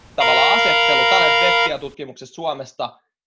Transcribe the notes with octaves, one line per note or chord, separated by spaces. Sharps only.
A#4 F5 A#5 B5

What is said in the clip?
tavalla asettelu Talet Vektia tutkimuksessa Suomesta